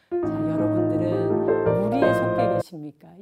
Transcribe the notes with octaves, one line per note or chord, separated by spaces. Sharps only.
F4
A1 D#4
D#4
A2 A3 D#4
F4
A1
D#4 G4
A2 A3 F4 A4
A4 C5
A#1 A#4 D5
F5
A2 F3 C5 D#5
D5 F5